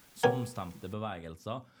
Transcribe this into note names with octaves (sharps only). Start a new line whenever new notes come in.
B2 G4 A#4 G#5